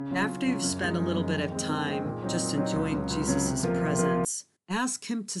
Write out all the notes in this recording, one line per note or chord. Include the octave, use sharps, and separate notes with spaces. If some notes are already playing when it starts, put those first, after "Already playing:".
Already playing: C#3
F#3 C#4 F4
C#3
F#3 C#4 F4
F#2
F3 G#3 D#4
F#2
F3 G#3 D#4
D#3
G#3 C4
D#3
G#3 C4
A#2
F#3 C4 D#4
A#2
F#3 C4 D#4
C#2
C#3 F#3
C#2
C#3 F#3
C3
F3 A#3 F4
C3
F3 A#3 F4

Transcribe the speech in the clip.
After you've spent a little bit of time just enjoying Jesus' presence, ask him to